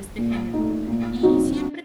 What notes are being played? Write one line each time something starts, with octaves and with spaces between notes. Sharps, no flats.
A#2
A3 D#4
A#2
F#3 C4 D#4 F#4